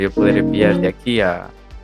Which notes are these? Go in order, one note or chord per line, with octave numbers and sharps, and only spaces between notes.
C#3 A#3 D#4
F3 C#4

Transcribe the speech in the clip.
yo poder enviar de aquí a,